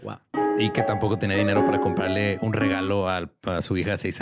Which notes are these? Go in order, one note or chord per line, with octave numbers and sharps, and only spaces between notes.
D#4 E4 G#4
C#5 E5 G5
D#4 D5
C#4 F4 F#4 G#4
E5
C#4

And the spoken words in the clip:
Wow. y que tampoco tenía dinero para comprarle un regalo al- a, su hija de seis